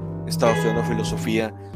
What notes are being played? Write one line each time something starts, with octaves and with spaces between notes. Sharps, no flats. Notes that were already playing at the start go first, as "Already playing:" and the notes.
Already playing: E3 B3
F#4
E3
G#3 G#4 B4
E4
B3
A2
C#4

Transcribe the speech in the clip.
estaba estudiando filosofía,